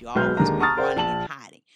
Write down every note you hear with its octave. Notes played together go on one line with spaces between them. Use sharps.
B1 B2 G#3 B4 F6 G6
D#2 G#3 D4 A4 A#4 A#5
A5 A#5 C#6 D#6 F6 A6
G#4 A#4 C5 D5 F#5 G5
A#1 A5 F#7